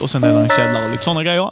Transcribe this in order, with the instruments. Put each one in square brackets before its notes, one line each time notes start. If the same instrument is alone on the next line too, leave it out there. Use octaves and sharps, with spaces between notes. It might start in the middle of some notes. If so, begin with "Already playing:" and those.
[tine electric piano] D4 D#5
C#5 A#5 E6 F#6 A6 B6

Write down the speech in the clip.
Och sen är det en källare och lite sådana grejer.